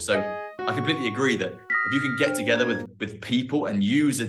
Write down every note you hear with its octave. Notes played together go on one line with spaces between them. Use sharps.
G#4 D#5
F#4 C#6
D#6 F6 A#6 B6
D4 C5
A#3 G#6